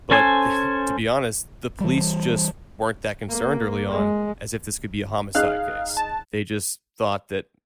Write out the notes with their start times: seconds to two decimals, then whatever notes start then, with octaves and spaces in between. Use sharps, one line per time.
0.11 C#4 A4 C5 G#5
1.80 E3 G3
3.29 A#3
3.89 G#3
5.35 D#4 G#4 F5 F#6
5.97 A5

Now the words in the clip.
But to be honest, the police just weren't that concerned early on as if this could be a homicide case. They just thought that,